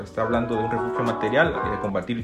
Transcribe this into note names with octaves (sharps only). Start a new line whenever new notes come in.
E4 A#4 B4
G#5
F#4 E5 A#5
B3 D4 E4 C#5
G#3 B4
B3 G4 A#4 C5